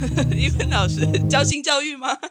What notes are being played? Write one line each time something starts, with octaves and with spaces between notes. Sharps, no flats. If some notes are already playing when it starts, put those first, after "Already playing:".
Already playing: C#2 D#3
B2
D#2
D#3
G#2
D#3
G#2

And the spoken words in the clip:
英文老师教性教育吗？